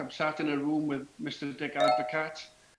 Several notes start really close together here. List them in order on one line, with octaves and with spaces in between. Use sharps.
D#5 E6 F#5 A5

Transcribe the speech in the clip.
I'm sat in a room with Mr. Dick Advocaat.